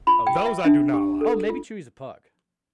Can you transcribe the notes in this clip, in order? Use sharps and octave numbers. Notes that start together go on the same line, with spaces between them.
F4 B5
G5
B4
E5
D4 E5
G4
A4
F4